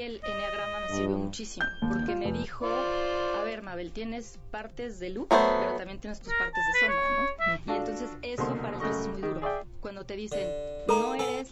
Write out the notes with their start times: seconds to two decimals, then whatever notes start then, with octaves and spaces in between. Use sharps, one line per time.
0.23 D#5
0.89 G2
1.61 G6
1.82 D#2
2.08 F4
2.25 F1
2.62 F4 C5 D5
5.31 F#3 A3 B3 F#4 C5
6.28 A#4
6.54 A5
6.74 B4
6.88 C#5
7.40 E5
7.68 D4 F4 F#4 A4 F5 A5
8.38 C2 B2 D3 A#3 C5 C6
8.80 F#2 C#3 A3 D#5 C#6
9.23 D#3
9.42 G#4 D5 E5 G5
10.32 D3
10.89 A#3 D#4 G#4 A4 F5 A#5
11.19 B3 A4 G#5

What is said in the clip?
el enneagrama me sirvió muchísimo porque me dijo a ver, Mabel, tienes partes de luz, pero también tienes tus partes de sombra, ¿no? Y entonces eso para el 3 es muy duro. Cuando te dicen, no eres